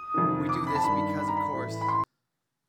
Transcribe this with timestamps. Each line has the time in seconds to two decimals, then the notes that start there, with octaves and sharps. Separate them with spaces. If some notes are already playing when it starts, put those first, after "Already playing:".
Already playing: D#6
0.14 F2 C3 D#3
0.49 D6
0.67 B5
0.75 A5
0.84 G2 D#3 B5
1.19 B5
1.28 A#5
1.37 B5
1.54 A2 E3
1.81 B5
1.88 C6